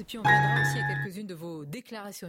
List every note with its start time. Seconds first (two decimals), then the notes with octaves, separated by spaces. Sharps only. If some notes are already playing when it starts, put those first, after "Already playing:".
0.25 C#3 G#5 G#6 A#6
0.56 A6